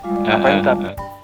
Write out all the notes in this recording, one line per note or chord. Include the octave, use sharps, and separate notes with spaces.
G3 G#3 F4 F5 D6